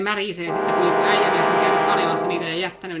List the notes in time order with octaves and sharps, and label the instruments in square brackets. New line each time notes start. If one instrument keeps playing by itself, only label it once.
[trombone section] D#2 C3 E3 G#3 A#3 G4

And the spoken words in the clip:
märisee sitten, kun joku äijämies on käynyt panemassa niitä ja jättänyt